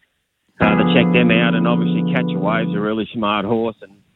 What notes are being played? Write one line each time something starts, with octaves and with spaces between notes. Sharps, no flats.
D3 F3 B3 G#4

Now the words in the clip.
uh, to check them out, and obviously Catch a Wave's a really smart horse and